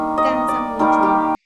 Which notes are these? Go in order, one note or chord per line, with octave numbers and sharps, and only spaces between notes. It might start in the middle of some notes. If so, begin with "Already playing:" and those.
Already playing: D#3 G3 A#3
D#5
D5
D#3 G3 A#3 A#4
G4